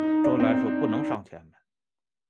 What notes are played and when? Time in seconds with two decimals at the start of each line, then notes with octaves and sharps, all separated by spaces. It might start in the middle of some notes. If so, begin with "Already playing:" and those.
Already playing: D#4
0.24 D4
0.40 C4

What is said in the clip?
周恩来说：“不能上天安门。”